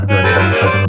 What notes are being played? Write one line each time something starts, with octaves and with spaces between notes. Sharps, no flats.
C#4
C4 A4 B4
F#3 E4 F4
G3 A#3 C#4
C5 D5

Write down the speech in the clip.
داره و می‌خواد اونو